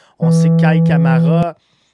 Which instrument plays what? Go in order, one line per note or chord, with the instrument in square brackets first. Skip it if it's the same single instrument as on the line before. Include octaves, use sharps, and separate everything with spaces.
[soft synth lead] E3